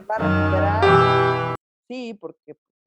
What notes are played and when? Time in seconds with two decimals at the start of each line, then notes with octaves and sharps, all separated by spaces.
0.16 F#2 D#3
0.82 B2 E3 G4